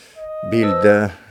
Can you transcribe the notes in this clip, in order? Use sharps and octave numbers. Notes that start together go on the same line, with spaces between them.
D#5
B4 C5 A5 E6